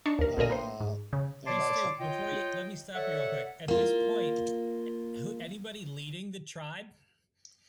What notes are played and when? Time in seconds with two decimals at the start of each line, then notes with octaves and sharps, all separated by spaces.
0.06 D4 D#4 C#6
0.19 D#2 A#4
0.37 B1 A#2 D3 A#4 D#5
0.50 A#3 B4 C5
0.80 G#2
1.13 C#3
1.47 C#5 D5 A5 C6 D6
2.00 F4 C#5 D#5 G5
2.95 A4 C#5 D5 E5 F#5
3.68 A#3 F4